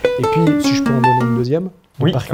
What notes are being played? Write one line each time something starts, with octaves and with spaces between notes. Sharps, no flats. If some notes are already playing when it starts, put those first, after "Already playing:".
B4
A4
D4
C#4
A#3
A5
A#3